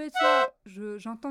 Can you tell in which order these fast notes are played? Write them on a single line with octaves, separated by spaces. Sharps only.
F#5 E5 C5